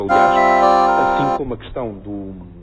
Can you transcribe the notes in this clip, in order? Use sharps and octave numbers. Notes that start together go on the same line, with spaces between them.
G3 C4 F4 F5
E5
D5
A#4